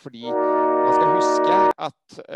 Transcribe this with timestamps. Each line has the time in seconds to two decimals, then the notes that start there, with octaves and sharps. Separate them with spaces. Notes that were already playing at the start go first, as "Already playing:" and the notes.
0.21 A#3 D#4 F#4 A#4 D5